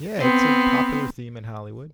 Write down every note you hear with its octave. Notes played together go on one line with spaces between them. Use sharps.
B3 C4